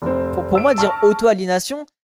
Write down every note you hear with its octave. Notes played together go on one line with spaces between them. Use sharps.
F1 C4
E6 D7
A5 C#6 F6 A#6